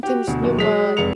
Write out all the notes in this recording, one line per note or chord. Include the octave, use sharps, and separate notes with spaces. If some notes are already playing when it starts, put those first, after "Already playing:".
F#4 G4
D2 B2
D1 D#2 B2
F#3 G#3 B6 F7
F1 C#7 F7